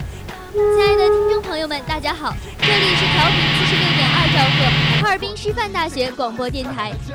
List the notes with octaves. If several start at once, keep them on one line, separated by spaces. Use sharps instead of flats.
G#4
D#2 C#3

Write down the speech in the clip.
亲爱的听众朋友们，大家好，这里是调频七十六点二兆赫，哈尔滨师范大学广播电台，